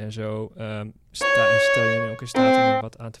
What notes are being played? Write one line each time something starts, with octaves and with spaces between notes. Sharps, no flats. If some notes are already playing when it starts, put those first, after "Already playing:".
C#5
C4